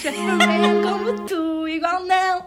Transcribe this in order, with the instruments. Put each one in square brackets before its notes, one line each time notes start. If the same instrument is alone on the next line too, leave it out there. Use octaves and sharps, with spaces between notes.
[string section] G#3 F4 G#4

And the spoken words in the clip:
Pepper Ann, como tu, igual não.